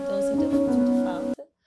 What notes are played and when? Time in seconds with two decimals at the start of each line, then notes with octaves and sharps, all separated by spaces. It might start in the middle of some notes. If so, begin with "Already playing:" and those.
Already playing: C#4
0.34 C#4
0.38 D#4
0.53 C#4
0.67 B3